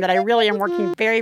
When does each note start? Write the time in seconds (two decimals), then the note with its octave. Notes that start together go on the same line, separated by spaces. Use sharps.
0.14 F5
0.36 F5
0.50 A4
0.65 F4